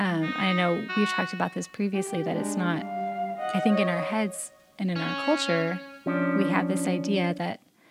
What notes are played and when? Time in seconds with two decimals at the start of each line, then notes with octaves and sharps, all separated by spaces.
0.22 D#4
0.89 F#4
1.94 G4
2.27 G#3 D4
2.74 G3 F5
3.38 D#5 F#5
3.70 C#5 D#5
4.96 C#4
6.06 F3 C#4 D4